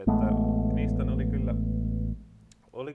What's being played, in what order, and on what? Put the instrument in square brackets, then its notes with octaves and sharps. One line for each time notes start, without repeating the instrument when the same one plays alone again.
[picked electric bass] A1 G#3 A3 B3